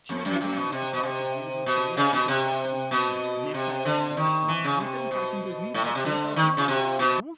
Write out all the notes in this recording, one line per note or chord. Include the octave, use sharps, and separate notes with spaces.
F2
F#2
F#2
B2
C3
B2
C3
B2
C#3
B2
C3
B2
C3
D3
D#3
E3
C#3
C3
B2
A2
A#2
C3
D3
D#3
C#3
C3
B2